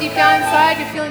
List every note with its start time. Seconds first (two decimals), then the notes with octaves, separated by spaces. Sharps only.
0.16 G5
0.47 A5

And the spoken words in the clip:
deep down inside, you're feeling